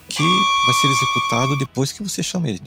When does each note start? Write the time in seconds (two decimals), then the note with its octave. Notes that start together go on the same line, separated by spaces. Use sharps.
0.16 C#6 D6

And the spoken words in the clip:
que vai ser executado depois que você chama ele.